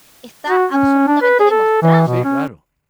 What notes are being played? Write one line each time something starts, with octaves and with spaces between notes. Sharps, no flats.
F#4
C#4
D4
B4
G#4
A4
E3
B2
C#4